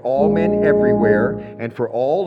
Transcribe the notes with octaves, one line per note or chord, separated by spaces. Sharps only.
A#1 G#3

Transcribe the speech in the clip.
all men everywhere and for all